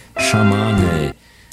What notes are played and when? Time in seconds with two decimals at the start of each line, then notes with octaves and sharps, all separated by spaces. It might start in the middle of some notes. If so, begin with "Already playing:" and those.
0.16 C4 G4 E5 F5 D#7
0.77 D#1 F#2 G#3 F4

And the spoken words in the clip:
szamany,